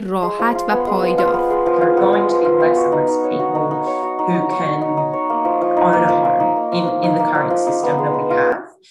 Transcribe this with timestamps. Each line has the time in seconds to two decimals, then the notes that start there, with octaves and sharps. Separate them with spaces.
0.23 G#3
0.39 F3
0.55 F4
0.71 B3
0.87 G#3
1.02 F3
1.18 F4
1.34 B3
1.50 G#3
1.66 F3
1.81 F4
1.97 B3
2.13 G#3
2.29 F3
2.45 F4
2.60 B3
2.77 F#4
2.92 D#4
3.08 D#4
3.24 C#5
3.39 F#4
3.55 D#4
3.71 D#4
3.87 C#5
4.03 F#4
4.19 D#4
4.34 D#4
4.50 C#5
4.66 F#4
4.82 D#4
4.97 D#4
5.13 C#5
5.30 A#3
5.45 F3
5.61 F3
5.77 D#4
5.93 A#3
6.08 F3
6.25 F3
6.40 D#4
6.56 A#3
6.72 F3
6.88 F3
7.04 D#4
7.20 A#3
7.35 F3
7.50 F3
7.67 D#4
7.83 B3
7.98 G#3
8.14 B4
8.30 F4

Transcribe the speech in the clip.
راحت و پایدار. There going to be less and less people who can own a home in, in the current system that we have.